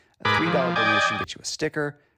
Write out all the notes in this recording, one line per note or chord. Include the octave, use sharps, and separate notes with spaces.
G#2 G#4 A#4 B4 B5 D6
F3
D5 D#5 G5 G#5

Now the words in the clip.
A $3 donation gets you a sticker,